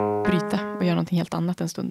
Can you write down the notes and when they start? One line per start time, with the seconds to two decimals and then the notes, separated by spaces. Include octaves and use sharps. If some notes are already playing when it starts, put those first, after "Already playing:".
Already playing: G#2
0.25 G#3
0.57 G#3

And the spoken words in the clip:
bryta och göra någonting helt annat en stund.